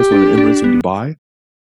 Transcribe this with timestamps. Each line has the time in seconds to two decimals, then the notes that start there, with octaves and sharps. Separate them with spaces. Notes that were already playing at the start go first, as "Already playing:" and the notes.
Already playing: G4
0.12 D4
0.38 D4
0.64 B3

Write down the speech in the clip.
It's one of the Emirates in Dubai.